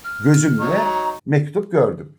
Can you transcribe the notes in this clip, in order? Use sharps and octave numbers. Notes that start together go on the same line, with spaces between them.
F6
F#3 D#4 C#6
A#5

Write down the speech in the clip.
gözümle mektup gördüm.